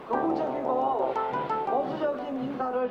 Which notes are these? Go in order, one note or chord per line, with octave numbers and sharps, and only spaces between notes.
D2 G4
D2
C3
D2
C3
C3
C3 A4
D2 B4
D2 A4
D2 G4
F#3
D2
B3
B3
B3